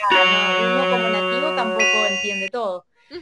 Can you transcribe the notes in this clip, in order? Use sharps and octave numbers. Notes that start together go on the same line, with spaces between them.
F#4 C#5 F7
B6 D#7 F7